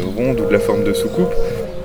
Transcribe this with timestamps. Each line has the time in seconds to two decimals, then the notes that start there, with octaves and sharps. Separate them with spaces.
0.24 A#4